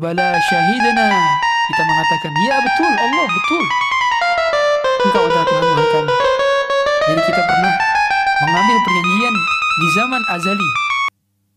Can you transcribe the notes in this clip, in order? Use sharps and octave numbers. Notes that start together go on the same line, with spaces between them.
G5
G#5
G5
G#5
G5
B5
A#5
A5
A#5
A#5
A#5
G#5
G5
G#5
A#5
C6
D#6
D6
C#6
B5
C#6
C6
B5
A#5
F5
E5
D5
C5
B4
A#4
B4
C5
B4
A#4
B4
C#5
C5
C#5
C#5
D5
D#5
E5
F5
F#5
G5
A5
G#5
G5
G5
G5
A#5
B5
C6
D#6
D#6
E6
D#6
E6
D#6
E6
D#6
E6
E6
E6
D#6
D6
C#6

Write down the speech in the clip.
bala syahidna. Kita mengatakan, ya betul, Allah betul. Engkau adalah Tuhan Tuhan kami. Jadi kita pernah mengambil perjanjian di zaman azali